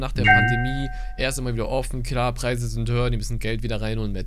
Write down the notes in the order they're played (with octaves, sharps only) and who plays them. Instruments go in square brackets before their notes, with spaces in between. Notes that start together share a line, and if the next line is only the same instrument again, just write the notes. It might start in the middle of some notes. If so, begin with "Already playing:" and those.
[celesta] F#5 G6 A#6 C7 C#7 F7